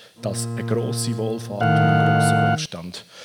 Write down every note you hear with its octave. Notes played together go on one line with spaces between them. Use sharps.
A#2
A2 D#3 F5 F#5